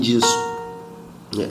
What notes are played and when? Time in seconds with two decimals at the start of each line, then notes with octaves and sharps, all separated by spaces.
0.22 F#4 A#4